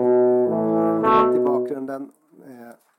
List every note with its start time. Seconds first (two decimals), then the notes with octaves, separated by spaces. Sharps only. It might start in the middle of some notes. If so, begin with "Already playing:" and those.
Already playing: B2
0.45 A2 E3
1.02 B2 A3